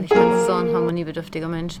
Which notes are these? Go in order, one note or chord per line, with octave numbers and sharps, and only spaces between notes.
G#4
A#3 A#4